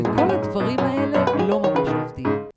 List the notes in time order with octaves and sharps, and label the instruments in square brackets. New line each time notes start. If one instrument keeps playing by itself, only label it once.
[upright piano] F#2 B2 [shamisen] G#3
[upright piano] G#2
[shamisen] B3
[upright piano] F#2
[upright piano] G#2 [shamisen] C#4
[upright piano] G#2
F#2 B2
[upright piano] F#2 B2 [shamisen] C#4
[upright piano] G#2
[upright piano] F#2 B2 [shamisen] C#5
[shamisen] B4
[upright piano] G#2 C#3
[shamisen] G#4
C#5
[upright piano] D#3 [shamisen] C#5
[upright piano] C#3 [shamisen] B4
[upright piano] B2 D#3
G#2 C#3